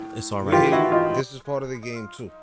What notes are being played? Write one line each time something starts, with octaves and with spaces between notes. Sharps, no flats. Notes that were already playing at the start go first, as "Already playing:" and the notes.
Already playing: A2
A2 E3 F4 G4
E4 F#4
D#4 F4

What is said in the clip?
It's all right. We hear you. This is part of the game too.